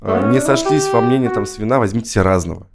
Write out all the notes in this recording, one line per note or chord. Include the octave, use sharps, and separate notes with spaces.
A3
B3
C#4
D4
E4
G4
F#4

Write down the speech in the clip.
а, не сошлись во мнении там с вина, возьмите себе разного.